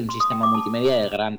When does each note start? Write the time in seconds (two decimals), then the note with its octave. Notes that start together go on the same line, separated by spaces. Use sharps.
0.09 C6
0.20 D#6
0.32 G5
0.43 D6
0.55 A5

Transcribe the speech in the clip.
un sistema multimedia de gran